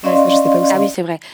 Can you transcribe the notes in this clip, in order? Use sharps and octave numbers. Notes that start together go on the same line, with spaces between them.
C#4 D5 D#5 F5 C6